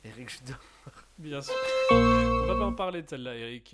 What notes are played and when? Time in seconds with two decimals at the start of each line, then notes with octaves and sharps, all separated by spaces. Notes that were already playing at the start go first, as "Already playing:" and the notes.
1.48 C5 E6
1.89 A#1 A#3 C#6